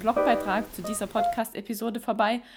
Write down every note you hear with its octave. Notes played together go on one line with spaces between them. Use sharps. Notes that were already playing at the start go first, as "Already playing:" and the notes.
D#4 G4 B4 D5
D#5
F5